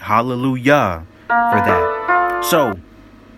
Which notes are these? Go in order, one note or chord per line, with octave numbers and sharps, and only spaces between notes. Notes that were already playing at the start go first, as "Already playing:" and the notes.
A#3
B4 A5
A4 D5 E5 D#6
F4